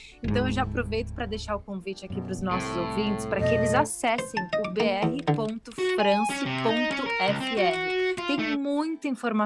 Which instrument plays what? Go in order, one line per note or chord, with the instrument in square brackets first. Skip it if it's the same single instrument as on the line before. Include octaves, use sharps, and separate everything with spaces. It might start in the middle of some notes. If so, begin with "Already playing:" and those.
[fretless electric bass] D1 G#2
F#2 B2
[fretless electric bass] C2 A3 C4 [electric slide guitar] A2
[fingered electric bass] F2 B2 [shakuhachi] D#5
[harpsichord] C5
A5
D#5
D6
A#3
E2
D3
[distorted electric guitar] F#4
G#5
C#4
C3
D#4
C#4
A#4
C#2
C4
F#4
F4
A3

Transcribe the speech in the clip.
Então eu já aproveito para deixar o convite aqui para os nossos ouvintes para que eles acessem o br.france.fr. Tem muita informação